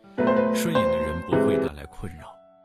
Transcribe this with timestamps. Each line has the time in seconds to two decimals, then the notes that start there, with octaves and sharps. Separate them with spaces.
0.18 B2 F#3 A3 B4
0.27 C5
0.36 B4
0.75 C5
1.32 C3 E3 G#3